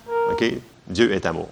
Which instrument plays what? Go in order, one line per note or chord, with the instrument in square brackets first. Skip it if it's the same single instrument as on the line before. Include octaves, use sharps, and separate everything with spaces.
[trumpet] A#4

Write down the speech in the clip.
OK? Dieu est amour.